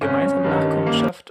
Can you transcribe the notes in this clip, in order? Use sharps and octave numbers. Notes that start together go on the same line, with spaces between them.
G#1 C#4
G2 D#3 G3
A#3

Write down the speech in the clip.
gemeinsame Nachkommenschaft